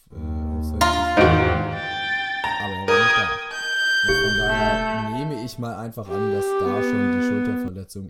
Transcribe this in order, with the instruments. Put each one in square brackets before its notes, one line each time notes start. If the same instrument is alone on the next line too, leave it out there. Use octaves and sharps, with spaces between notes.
[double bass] D#2
[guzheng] F4 [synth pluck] A#5
[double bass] E2 D#3 [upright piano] G#2 C5 D7 [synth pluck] D#4 F#4
[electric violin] G5 A6
[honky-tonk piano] A#5
[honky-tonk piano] A#4 [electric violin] G5 G#6 [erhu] D#6
[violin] G6
[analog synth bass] E1 [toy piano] G4
[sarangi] A3
[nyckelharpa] G4
B3